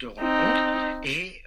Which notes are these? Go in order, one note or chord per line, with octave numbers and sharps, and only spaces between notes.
C4 D#4